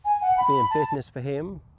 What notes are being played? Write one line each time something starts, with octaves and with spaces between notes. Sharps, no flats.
G#5
F#5
B5
A5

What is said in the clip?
being bitterness for him.